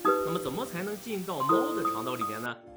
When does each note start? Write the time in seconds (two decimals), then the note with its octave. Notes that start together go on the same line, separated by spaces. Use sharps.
0.05 D#4 G4 B4 D#6
1.40 C6
1.49 E4 A4 C5 D#6
1.85 D#6
2.21 D#6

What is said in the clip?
那么怎么才能进到猫的肠道里面呢？